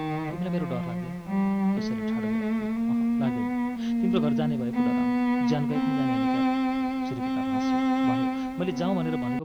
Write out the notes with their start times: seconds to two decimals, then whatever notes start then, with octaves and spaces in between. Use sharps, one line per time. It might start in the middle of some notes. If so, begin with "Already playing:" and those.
Already playing: D#3
0.30 F3
1.28 G3
1.77 A3
2.76 A#3
3.26 B3
3.75 A#3
4.74 B3
5.72 C4
7.20 C4
8.68 B3